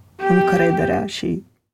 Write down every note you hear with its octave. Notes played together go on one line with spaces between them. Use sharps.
G4 G5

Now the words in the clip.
încrederea și